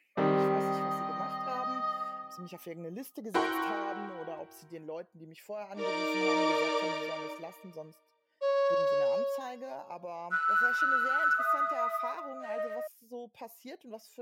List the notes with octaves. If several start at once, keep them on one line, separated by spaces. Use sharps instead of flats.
D#3 G3 C4 D#5
E4 F#4 A#4 G5 C6 C#6
D#4 A#4 D5 D6
C#5
E6 F#6
E5 D#6
D#5